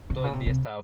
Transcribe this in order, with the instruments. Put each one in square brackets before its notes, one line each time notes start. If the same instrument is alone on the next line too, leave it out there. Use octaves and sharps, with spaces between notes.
[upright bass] C#3
C3
C#3
C3
C3